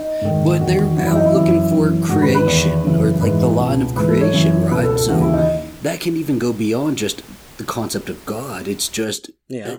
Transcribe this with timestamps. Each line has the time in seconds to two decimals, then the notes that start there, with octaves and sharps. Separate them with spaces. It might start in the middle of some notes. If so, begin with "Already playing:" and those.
Already playing: D#4
0.21 G#2 D#3
0.60 E2 D#3 F#4
0.97 F#2 E3 F#4
1.06 E4
1.15 D#4
1.25 E4
1.34 F#2 E3
1.72 F#2 E3
2.09 G#2 D#3 F#4
2.22 B4
2.35 B4
2.46 E2 D#3
2.84 F#2 C#3 E3
3.21 G#2 E3 B4
3.59 C#2 B2
3.96 G#2 E3 B4
4.09 A4
4.21 C#5
4.33 F#2 E3
4.71 C#2 B2 B4
4.83 A4
4.96 A4
5.08 D#2 C#3 E3 F#4
5.21 E4
5.34 D#4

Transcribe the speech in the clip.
But they're out looking for creation or like the line of creation, right? So that can even go beyond just the concept of God. It's just, yeah.